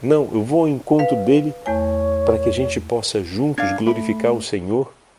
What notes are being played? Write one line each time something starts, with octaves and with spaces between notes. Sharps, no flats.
B4 F5
E2 A3 C#5 G#5
D4 F5 G#6
A3 B5